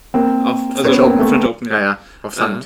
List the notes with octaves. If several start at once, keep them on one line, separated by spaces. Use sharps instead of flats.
A#3 C4
B3 C#4
A#3 C4
A3 B3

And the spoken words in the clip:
Auf, also French Open. French Open, Ja, ja, auf Sand.